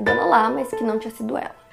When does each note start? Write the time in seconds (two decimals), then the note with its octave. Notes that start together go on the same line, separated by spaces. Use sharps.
0.07 A#4 B4 A6
0.73 A4